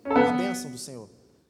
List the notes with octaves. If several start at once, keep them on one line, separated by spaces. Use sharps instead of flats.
C#4
A4
B3